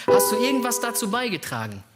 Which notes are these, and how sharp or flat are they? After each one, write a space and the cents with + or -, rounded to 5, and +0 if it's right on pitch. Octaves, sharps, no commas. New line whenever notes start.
G4 +45 B4 +0